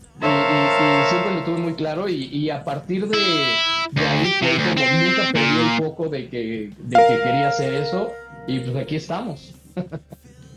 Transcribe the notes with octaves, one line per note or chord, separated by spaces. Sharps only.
A#4 C5 C#5 E5 F5 A5
E4
D2
G4
C3
D2
C4
A#2
A#4 F5